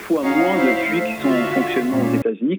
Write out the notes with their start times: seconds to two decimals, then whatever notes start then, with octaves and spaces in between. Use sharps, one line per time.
0.21 C#4 D#4 F#4 C#5 F5
0.54 E4 C5 E5 F5
0.89 A3
1.19 D3 F4 F#4 E5 F5
1.89 A#2 G#3 C#4